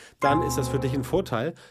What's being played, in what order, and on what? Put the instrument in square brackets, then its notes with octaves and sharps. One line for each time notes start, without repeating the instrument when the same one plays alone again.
[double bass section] D2 B2 C4 [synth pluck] G#5 C6